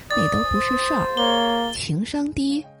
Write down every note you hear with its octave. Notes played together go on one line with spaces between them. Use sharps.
D5 D#6 A6
C5
A#3 C#5 G7